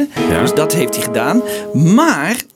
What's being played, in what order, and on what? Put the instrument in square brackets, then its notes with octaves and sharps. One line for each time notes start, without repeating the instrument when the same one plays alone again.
[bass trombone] G#3 [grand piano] A#3 [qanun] B3 G#4 A4 [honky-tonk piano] E4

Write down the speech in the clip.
Ja. Dus dat heeft hij gedaan. Maar